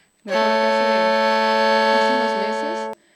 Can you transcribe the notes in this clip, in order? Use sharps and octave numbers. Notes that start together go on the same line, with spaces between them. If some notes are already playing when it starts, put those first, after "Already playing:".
A3 C#5